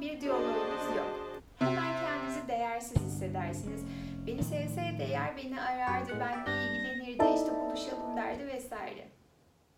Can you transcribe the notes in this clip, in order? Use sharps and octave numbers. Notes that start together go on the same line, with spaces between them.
D4 F#4 G#4 C5 D#5 A5
C3
C2 G2 D3 B3
F1 C#4
A2 D#3 F3
F#2 G4 C#5
A2 G#3 F#5
G4 D5 E5
G2 D4 G6 A#6
D#4 E4 A4 D5 E5 A5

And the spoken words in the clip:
bir diyaloğunuz yok. Hemen kendinizi değersiz hissedersiniz. Beni sevseydi eğer beni arardı, benle ilgilenirdi, işte buluşalım derdi vesaire.